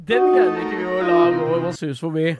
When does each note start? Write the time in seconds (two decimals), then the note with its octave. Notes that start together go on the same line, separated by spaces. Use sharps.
0.11 D#4 F#4
0.33 A3
0.57 A#4
0.78 A#4
1.01 D#4 F4
1.23 C3
1.46 C3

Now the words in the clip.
Den greide ikke vi å la gå oss hus forbi.